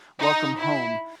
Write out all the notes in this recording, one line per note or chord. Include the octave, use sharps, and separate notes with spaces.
D#4
E4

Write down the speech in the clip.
welcome home.